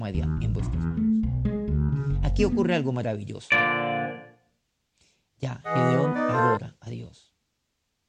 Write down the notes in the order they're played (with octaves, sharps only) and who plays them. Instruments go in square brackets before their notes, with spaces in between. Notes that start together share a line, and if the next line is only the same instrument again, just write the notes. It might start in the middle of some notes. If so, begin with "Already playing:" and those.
[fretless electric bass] D#2
A1
A#1
E2
A3
B1
G#3
D2
C#3
F#1
B3
A#3
[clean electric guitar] A#2 D3 F3 D5
[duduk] E3 [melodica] G#4 D#5 F#5
[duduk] B3
[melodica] D#4 D5
[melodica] F4 C5 [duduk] A4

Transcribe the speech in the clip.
Madián en vuestras manos. Aquí ocurre algo maravilloso. Ya, Gedeón adora a Dios.